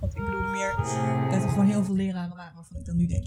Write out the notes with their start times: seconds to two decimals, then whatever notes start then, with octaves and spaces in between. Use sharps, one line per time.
0.17 A#4
0.77 A2 C3 G#4